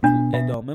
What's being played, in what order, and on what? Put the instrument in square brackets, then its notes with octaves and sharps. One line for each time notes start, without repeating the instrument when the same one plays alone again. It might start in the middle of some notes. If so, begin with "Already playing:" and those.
[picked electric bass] B2 B3 [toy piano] D4
[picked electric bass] B2 B3 [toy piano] E5